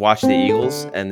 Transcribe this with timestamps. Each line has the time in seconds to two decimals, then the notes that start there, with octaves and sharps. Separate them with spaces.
0.23 C4
0.49 A4
0.62 D3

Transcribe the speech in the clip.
watched the Eagles, and